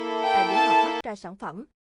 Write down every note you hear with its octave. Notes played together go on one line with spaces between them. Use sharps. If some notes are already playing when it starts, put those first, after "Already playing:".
Already playing: A#3 E4 A4
G5
A5